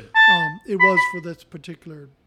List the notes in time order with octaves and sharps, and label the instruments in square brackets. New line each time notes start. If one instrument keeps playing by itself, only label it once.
[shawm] A5
B5
B5